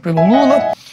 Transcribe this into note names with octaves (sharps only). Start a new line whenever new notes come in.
E5 G#5
D#5 F#5
E5 G#5